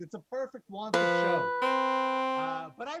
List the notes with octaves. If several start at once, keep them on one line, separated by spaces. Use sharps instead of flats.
F3 B4
C4